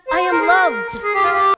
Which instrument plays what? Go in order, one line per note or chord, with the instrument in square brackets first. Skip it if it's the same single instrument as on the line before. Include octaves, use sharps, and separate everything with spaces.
[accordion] C5
C5
A#4
G#4
A#4
G#4
G4
F4
G4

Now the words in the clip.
I am loved.